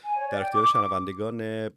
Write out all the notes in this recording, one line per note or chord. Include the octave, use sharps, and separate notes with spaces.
G#5
C#5
D5
G5
D6